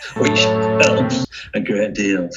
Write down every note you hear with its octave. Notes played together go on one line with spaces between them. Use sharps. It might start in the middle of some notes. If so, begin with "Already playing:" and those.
F#2 A2 A3
C#5
C3 A#3 C4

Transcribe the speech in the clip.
which helps a great deal.